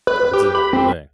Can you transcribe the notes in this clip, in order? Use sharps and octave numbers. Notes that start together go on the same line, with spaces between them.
B4
B4
G4
B5
C4